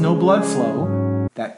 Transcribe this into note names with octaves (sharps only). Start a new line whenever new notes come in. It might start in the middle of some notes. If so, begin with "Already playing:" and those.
Already playing: C#3 F3 G#3
G#4
G#2 F#3 C#4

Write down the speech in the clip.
no blood flow, that